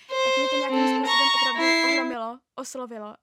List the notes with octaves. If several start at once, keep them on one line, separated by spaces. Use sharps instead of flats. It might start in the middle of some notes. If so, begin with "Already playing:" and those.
C5
C4 A4
A#5 C#6
E4 C7